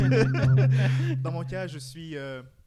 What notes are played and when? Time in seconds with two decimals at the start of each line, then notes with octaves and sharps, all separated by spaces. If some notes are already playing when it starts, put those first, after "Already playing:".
Already playing: C3
0.43 C3